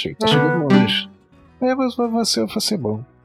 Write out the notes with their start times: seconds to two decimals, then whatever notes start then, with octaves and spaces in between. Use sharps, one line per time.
0.20 A3
0.31 D3 B3
0.70 G3 D4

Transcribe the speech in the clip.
tá chegando longe. É, mas vai, vai, ser, vai ser bom.